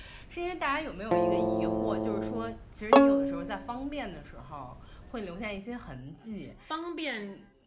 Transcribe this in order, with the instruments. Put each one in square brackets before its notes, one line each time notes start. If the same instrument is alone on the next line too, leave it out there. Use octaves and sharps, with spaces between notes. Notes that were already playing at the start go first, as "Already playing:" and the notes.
[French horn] A2 [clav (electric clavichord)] F3
[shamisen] C#4 C#5